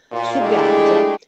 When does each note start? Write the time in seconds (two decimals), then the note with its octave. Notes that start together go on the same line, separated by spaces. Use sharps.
0.11 A#2 F4
0.40 G#3 A3 D4 E4 G4 G#4